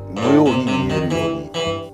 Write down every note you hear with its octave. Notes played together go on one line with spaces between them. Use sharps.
G2
A2
C3
C3
D#3
E3
E3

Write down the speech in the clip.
のように見えるように